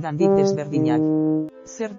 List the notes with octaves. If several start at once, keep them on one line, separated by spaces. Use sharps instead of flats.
G3
D#3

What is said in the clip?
dandik desberdinak. Zer